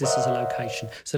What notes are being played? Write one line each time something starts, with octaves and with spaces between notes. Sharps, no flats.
A#4 C5 C#5 D#5 E5 F#5